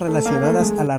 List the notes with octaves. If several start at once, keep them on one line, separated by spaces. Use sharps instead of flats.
A3
A#3
A3
G#3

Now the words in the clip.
relacionadas a la